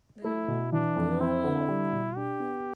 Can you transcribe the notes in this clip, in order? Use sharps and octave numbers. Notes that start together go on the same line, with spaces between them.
A3 E4
B2
E3 D4
F2
C4 E4
D3
G3
B2
D4 G4
B3